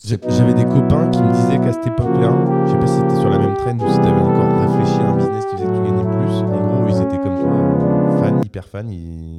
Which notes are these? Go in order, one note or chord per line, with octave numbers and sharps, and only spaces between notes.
B2 F#3 B3 D#4
E4
F4
E4
C#3 F3 A#3 F#4
G4
C3 E3 G3 B3 G#4
A4
G#4
G4
A2 F#3 A3 F#4
E4
D4
C#4
C#3 F3 G#3 B3
D4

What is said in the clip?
J'avais des copains qui me disaient qu'à cette époque-là, je sais pas si tu étais sur la même trend ou si tu avais encore réfléchi à un business qui faisait que tu gagnais plus. En gros, ils étaient comme toi, euh, fans, hyper fans,